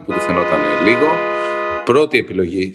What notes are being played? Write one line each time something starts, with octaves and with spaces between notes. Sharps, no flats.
G#3 F4 B4 D#6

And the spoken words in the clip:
που του φαινόταν λίγο. Πρώτη επιλογή